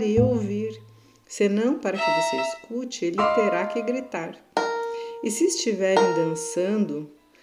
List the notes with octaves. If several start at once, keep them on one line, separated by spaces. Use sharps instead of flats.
A2
E5 A#5
D#5 F5 B5 C6 D6 E6
A#4
A#4